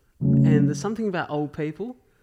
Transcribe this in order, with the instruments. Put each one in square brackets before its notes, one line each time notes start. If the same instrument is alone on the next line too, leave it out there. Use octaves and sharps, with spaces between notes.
[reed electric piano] E2 C#3 F#3 A3 C#4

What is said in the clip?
and there's something about old people